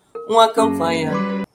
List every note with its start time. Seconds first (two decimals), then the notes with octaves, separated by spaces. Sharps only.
0.15 A#4
0.57 F#2 A#3 C#4 G#4 A5
1.10 F#3 G3 B4 D5 C6 D6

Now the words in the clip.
uma campanha.